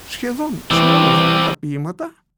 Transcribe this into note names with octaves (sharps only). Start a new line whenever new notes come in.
E3 G3 C4